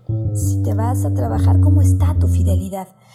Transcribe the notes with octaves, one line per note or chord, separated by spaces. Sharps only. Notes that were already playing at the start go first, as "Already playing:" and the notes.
A2
G#2
G2
G2
F#2
F2
F2